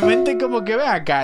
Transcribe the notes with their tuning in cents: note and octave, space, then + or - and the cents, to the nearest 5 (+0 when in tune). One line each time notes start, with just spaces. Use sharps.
F#4 -45 E5 -15